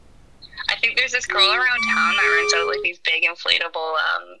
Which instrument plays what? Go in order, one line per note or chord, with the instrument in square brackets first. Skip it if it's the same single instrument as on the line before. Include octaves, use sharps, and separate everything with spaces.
[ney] F#4
[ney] A3 [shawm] D6
[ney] G#4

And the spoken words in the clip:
I think there's this girl around town that rents out like these big inflatable um,